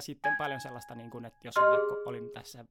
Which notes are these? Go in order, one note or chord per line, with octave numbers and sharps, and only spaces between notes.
G#5 G#6
G4 D#5 C6 F6
G#4